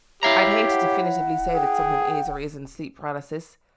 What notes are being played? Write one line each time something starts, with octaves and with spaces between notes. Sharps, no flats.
E4 G4 C#5 E5 F5 A#5
F#5
G#4 G5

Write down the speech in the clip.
I'd hate to definitively say that something is or isn't sleep paralysis